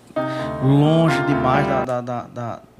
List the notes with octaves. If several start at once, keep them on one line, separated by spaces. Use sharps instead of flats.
C3 D#4
D2
G3
A#3
C3 F4
D2
G3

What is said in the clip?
longe demais da, da, da, da,